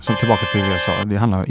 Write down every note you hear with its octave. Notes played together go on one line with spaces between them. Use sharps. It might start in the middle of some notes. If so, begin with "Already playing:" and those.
C5 D5 G#5 A5 C6 G6